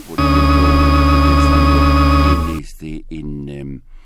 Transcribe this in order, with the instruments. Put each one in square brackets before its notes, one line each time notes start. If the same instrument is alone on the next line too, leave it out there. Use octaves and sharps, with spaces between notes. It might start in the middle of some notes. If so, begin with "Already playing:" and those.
[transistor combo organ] D2 C#4 D#6